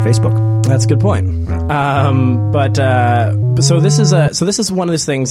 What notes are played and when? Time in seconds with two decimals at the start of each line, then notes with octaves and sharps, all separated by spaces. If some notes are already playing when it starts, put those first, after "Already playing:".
Already playing: A2
1.09 F#2
1.30 E2
1.49 E2
1.97 G#2
3.43 B2
3.62 C#3
3.81 D3